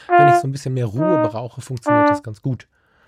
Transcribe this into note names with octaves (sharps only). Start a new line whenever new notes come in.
F4
D#4
D4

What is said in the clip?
wenn ich so ein bisschen mehr Ruhe brauche, funktioniert das ganz gut.